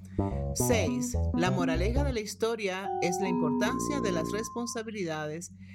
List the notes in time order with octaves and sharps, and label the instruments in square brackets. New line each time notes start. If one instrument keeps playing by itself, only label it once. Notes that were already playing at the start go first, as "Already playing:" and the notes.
[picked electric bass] G2
C#2
B2
F#2
B3
E2
B3
C3
C4
B1
C#2
[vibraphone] F#4 F#5 G5
B3 G#4 A#5
[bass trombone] A#1 [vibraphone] C6